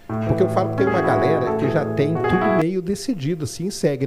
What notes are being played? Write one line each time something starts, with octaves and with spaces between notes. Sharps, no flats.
A2
E3
A2
E3
A2 C#4
G#4
E3 F#4
E4
A2 F#4
E3 G#4
A2 A4
E3 G#4
A2
E3
B2 F#4
G#4
F#4
E4